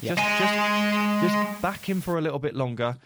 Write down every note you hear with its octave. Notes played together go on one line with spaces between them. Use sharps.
G#3 G#5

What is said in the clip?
Yeah. Just just just back him for a little bit longer,